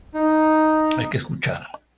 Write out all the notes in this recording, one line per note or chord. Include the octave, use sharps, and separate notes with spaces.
D#4